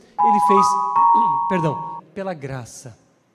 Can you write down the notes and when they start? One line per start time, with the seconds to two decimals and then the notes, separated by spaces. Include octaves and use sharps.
0.19 G#5 B5
0.42 B5
0.49 C#6
0.57 B5 D#6
0.96 A#5 C#6